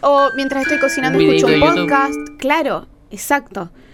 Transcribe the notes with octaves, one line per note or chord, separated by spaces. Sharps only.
G6
E4 F#6 G#6 D7
G4
D4 A4 F#6 C#7 D7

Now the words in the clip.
O mientras estoy cocinando, Un escucho un videíto de YouTube. podcast. Claro, exacto.